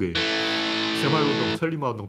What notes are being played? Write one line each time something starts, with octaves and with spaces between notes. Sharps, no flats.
E3 A3